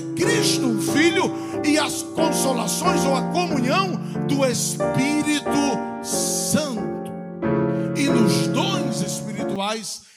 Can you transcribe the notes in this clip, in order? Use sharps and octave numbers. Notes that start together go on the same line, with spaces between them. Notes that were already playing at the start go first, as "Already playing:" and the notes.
Already playing: C#3 E3
C#3 E3 G3
A2 G3 D4 G4
A2 G3 D4 G4
F3 A#3 D4 G4
F3 A#3 D4 G4
D3 F3 A3
D3 F3 A3
A#3 D4 G4 D5
A#3 D4 G4 D5
F3 A3 C#4 G4 C#5
F3 A3 C#4 G4 C#5
C#3 F3 A3 C#4 E4
C#3 F3 A3 C#4 E4
D3 A3 C#4 F4
D3 A3 C#4 F4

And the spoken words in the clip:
Cristo, o Filho, e as consolações ou a comunhão do Espírito Santo. E nos dons espirituais,